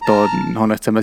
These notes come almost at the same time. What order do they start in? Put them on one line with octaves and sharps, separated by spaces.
A#5 A5 F6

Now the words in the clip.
to ho nechceme